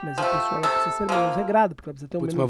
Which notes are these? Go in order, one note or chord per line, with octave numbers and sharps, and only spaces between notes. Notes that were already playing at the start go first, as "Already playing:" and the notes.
Already playing: G4
F3 A3
C3 A4
F3 A#3